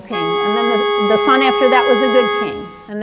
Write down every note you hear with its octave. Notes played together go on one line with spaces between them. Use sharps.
G#4 C#6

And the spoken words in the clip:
king. And then the, the son after that was a good king. And